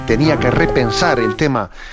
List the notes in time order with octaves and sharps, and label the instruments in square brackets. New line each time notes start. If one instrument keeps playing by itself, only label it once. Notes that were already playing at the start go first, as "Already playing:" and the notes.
Already playing: [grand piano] C3
E3
[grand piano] A#2 [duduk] E4
[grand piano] G#2 [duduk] G4
[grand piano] A2 [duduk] G#4
[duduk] G4
F#4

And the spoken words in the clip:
tenía que repensar el tema